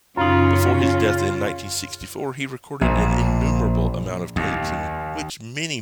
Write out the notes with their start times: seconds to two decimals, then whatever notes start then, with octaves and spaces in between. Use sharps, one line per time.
0.17 F#2 C#3 C#4 D#4 F4
0.58 F4
2.81 A#1
4.36 D#2